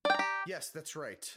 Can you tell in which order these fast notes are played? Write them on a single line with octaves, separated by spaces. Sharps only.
D5 G5 A#5 G4